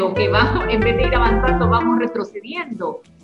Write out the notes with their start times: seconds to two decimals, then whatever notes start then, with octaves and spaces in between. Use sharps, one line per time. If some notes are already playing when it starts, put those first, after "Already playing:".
0.16 G2 B4
0.33 G1
0.39 A4
0.49 G1
0.60 F3 A4
0.82 G2 G4
0.99 G1
1.04 F4
1.15 G1
1.26 F3 G4
1.47 E3 F4
1.64 F2
1.80 E4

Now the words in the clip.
O que vamos, en vez de ir avanzando, vamos retrocediendo.